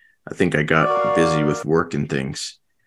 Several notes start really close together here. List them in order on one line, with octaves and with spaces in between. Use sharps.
D5 F#4 A#4 F5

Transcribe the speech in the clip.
I think I got busy with work and things